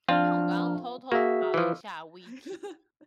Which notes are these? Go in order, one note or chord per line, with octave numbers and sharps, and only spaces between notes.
F3 C4 D4 F4 F6
A#3 F#4 G#4 E5
E3 F3